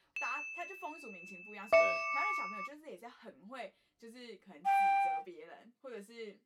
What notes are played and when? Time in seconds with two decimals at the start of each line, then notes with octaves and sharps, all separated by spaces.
0.16 E7
1.73 E5 D6 C#7 E7
4.65 G5